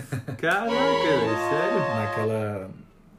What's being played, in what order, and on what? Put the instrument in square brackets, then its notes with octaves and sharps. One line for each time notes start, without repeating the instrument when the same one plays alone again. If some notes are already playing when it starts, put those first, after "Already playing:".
[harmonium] E2 C#4 [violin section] A#4 C#5 B5
[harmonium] F4 C#5 D#5 [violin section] A5